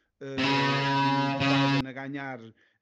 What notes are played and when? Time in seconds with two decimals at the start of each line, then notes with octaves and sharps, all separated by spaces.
0.38 C3
0.43 C#3
1.40 C#3